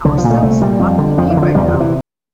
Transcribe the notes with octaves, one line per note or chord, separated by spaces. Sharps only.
C2 D3
F3
A#2
A3
C2 A3
A#2 G3
F2
D3
F2 F3
E3
D3
F3
E2 G3
F3
C3
E3